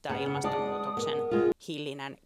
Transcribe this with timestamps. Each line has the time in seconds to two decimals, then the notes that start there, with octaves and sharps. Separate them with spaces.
0.09 C#3 B3 F#5
0.44 G#3 D5 A5 D#6
0.97 B3 A#4
1.31 G#3 F4